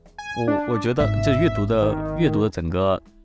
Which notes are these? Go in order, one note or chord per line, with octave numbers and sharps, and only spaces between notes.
G#5
D4
G#1 E5
D#3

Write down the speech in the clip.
我我觉得就阅读的阅读的整个